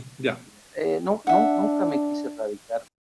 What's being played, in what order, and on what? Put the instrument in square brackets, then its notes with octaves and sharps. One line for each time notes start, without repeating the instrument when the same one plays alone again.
[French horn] D4 [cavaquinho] E5 F#5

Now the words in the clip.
Ya. Eh, no, no, nunca me quise radicar